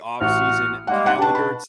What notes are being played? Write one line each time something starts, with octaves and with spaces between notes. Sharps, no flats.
A1 F#4 F#5 F6
G3 G#3 A#3 F#5
F#5 F#6
B2 D4 G4 A5
B5